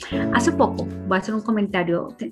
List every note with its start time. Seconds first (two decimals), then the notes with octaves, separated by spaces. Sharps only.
0.11 F#2 C#3 A3 C#4 E4
0.22 A2
0.33 F#2